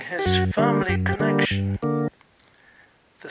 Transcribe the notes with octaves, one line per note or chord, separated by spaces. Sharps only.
G4
F#2 F#4
D3 G3 A#3
F#2 G4
G4
D3 G3 A#3
G2
D3 A#3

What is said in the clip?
his family connection, the